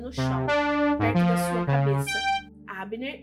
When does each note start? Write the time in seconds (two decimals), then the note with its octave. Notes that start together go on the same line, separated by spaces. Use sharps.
0.17 C3
0.47 D4
0.99 G#2
1.14 F3
1.67 C#3
2.06 G5